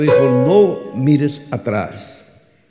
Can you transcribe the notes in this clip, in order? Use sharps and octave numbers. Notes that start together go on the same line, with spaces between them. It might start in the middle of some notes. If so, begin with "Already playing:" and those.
C#4 B4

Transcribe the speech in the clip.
dijo, no mires atrás,